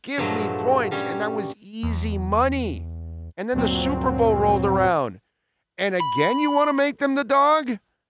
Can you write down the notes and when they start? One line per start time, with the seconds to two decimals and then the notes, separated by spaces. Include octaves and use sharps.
0.18 G2 A#2 F3 F#3 G#3 A3
0.91 G2 G3 C#4
1.83 E2
3.53 D2 G2 A#2 F#3 C4
6.00 B5